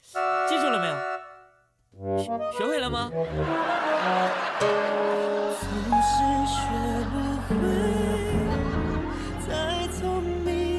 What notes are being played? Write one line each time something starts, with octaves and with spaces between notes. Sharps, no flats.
F#4 D5 E5 F#5 E6 F6
G2
A#3
D#5
B4
D2
G2
E3
D#2
E4
F5
D#4
F#3
G#3 C#4 D4
G#5
G3 A3
D1 E2 A3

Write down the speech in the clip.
记住了没有？学学会了吗？”总是学不会